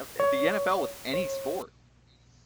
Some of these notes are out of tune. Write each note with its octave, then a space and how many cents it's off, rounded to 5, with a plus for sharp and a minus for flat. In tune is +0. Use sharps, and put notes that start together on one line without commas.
C#5 +20
C#5 -35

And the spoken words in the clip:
the NFL with any sport.